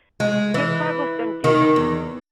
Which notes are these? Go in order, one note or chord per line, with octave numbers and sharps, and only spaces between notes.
G#3
E3
D#3
E2